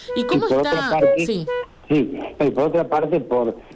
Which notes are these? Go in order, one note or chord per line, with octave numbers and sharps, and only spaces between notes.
B4
C#5
B4